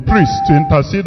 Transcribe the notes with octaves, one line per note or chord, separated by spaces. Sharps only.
G5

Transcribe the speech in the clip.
priests to intercede